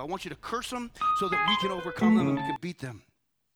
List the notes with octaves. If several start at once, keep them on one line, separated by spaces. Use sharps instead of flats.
D#6
G#4
C6
C5
B4
A3
C#3
A5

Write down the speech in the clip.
I want you to curse them so that we can overcome them and we can beat them.